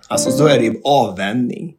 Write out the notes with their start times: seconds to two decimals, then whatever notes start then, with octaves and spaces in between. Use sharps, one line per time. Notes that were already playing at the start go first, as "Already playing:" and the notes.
0.13 A2 E3 D4 D5
0.26 C4 C5
0.38 D4 D5
0.50 C4 C5